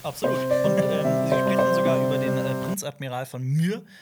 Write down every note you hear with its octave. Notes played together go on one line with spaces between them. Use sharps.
C3 C5
D5
G3
D5
C3 E5
C5
G3
C5
C3
G3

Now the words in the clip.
Absolut. Und ähm, sie sprechen sogar über den äh, Prinzadmiral von Myr,